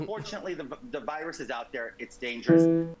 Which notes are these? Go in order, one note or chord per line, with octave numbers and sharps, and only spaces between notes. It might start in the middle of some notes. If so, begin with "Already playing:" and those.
E3